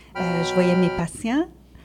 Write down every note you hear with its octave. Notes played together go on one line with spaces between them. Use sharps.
B2 F#3 G5 B5 F6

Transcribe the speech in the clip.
euh, je voyais mes patients